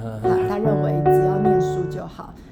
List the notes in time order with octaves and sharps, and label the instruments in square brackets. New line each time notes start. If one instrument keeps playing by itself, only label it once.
[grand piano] F#4
D3
F#4
F#4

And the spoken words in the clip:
他他认为只要念书就好。